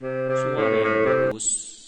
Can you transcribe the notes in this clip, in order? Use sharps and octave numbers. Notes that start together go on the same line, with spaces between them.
C3
C3
A2
A2
C3